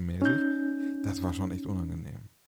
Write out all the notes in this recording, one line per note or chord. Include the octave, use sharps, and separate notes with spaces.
C#4 D#4 G6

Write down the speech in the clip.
mäßig, das war schon echt unangenehm.